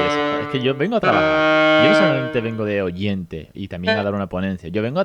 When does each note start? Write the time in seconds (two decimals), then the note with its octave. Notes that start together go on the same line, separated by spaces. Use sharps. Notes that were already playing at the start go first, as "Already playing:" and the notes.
Already playing: D3
1.04 F#3
1.11 D#3
3.87 A3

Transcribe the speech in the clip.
Yo decía, joder, es que yo vengo a trabajar. Yo no solamente vengo de oyente y también a dar una ponencia, yo vengo a